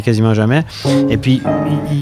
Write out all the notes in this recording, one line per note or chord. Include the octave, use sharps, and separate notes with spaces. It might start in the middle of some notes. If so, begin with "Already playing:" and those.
C#3 C#4 C5
G#1 D2 D#5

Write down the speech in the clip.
quasiment jamais. Et puis,